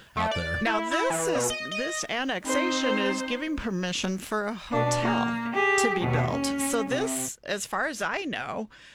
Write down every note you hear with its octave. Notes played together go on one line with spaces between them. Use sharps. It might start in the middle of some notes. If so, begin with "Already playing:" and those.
A3
D5
E4
E4
E3
B2
D#5
D#5
C4 D#4 C5
B2 D4
A#3
G4 G#4
D#2 B2
C#4
C3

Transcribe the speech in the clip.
out there. Now this is this annexation is giving permission for a hotel to be built. So this, as far as I know,